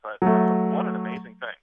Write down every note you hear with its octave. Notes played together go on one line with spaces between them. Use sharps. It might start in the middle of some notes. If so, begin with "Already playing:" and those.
F#3 A3